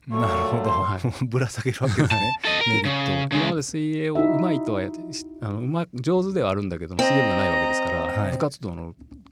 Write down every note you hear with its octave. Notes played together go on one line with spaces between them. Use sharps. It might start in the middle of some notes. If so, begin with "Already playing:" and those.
A#2 F#3 A3 C#6
C6
A5
A4 D#5
A#4
C#3
C#3 G#3
D#4 E4 F#4 E5
C4 D#5 A#5